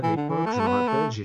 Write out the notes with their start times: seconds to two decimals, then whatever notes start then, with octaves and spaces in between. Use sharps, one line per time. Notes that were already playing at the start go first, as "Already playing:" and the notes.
0.03 E3
0.16 D3
0.29 E3
0.46 A3
0.53 B3
0.59 A3
0.67 B3
0.88 A3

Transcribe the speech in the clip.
l'époque, je me rappelle, j'ai